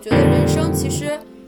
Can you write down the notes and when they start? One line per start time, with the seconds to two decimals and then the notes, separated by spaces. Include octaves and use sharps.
0.11 F2 A#2 D3 D#3 G3